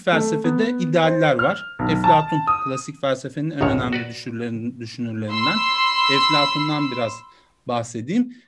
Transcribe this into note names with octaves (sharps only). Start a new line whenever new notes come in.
A3
B3
C5
F6
B1
A5
D#6
G1 C#2 F#2 A2 D#3 C#5
F#4 B4 D5
B5 C6 E6